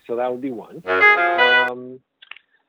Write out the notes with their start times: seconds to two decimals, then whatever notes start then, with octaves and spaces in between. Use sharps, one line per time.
0.87 F#2
1.01 G#4
1.16 F3
1.38 B4